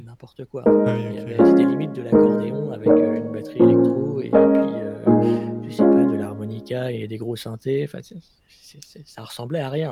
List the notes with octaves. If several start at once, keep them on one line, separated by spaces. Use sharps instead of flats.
G#3 D#4 A#4 D#5
F3 G#3 C#4 F4
D#3 G#3 D#4 A#4
D#3 A#3 D#4 C#5
A#2 F3 C#4
G#3 C#4 A#4 D#5
A#2 G#3 D#4 G#4
G#3 C#4 F4